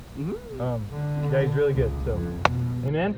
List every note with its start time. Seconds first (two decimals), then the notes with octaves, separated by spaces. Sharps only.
0.91 D3
1.74 C#2
2.13 F2
2.42 B2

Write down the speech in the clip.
Mhm. Um, yeah, he's really good. So, amen.